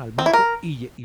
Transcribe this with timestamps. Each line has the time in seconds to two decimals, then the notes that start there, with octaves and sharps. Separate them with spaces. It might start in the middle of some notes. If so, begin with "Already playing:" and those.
0.19 C4
0.26 E4
0.33 A#4